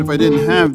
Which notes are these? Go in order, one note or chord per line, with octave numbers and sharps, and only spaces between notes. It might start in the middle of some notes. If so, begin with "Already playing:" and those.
Already playing: D#3
A3
A3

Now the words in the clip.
if I didn't have